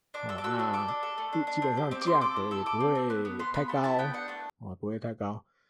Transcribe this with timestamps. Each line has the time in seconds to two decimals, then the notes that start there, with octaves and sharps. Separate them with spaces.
0.14 D4 D6
0.29 A4 E6
0.38 D6
0.44 F#4 E6
0.59 D4 E6
0.73 A4 D6
0.88 D4
1.03 A4
1.18 A3
1.33 D4
1.47 D4
1.62 C4
1.77 G4
1.91 C4 D6
2.01 D6
2.07 C4 C6
2.21 A4 D6
2.36 E4
2.51 A4 E6
2.66 A4 D6
2.80 C4
2.95 C4
3.10 B3
3.25 B3
3.39 B3 C6
3.54 B3 B5
3.69 A3 A5
3.84 E4 A5
3.98 B3 G5
4.13 D4 F#5
4.28 A3 A5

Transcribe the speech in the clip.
哦，那一基本上价格也不会太高哦，不会太高，